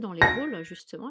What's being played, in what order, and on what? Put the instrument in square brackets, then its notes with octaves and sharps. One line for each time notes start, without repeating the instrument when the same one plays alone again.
[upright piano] A#6